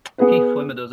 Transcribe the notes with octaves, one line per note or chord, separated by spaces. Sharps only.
B3 G#4 B4